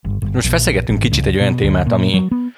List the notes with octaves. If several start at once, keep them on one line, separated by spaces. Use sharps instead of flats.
G1
G1
A#1
G#1
C#2
B2
D2
A#2
F#3
B3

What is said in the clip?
Most feszegetünk kicsit egy olyan témát, ami,